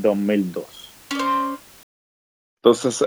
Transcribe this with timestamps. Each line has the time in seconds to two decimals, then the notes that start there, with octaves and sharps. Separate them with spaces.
1.11 C#4
1.15 D5
1.19 C5